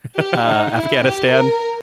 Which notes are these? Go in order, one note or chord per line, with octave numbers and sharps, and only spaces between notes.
G4
D#4
E4
G4
A#4